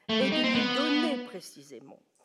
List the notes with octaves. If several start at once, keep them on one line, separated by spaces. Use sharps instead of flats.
A3
G3
D#4
C4
B3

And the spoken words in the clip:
est de nous donner précisément